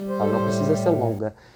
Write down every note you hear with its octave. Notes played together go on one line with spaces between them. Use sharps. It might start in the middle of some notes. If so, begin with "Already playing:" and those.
Already playing: G3
C5
A4
A2 C5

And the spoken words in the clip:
Ela não precisa ser longa.